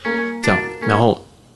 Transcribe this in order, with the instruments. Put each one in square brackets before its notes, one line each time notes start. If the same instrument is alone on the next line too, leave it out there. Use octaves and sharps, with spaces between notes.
[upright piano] A#3 [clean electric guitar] C#4
[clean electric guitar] D4 [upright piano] F#4
[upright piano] A#3 [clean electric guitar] C#4